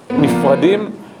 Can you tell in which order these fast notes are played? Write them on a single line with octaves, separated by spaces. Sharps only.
B3 C#3 D4 F3 A#3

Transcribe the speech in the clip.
נפרדים,